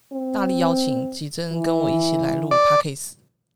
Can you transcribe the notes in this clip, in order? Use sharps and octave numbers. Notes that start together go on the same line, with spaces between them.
C4
E3
D5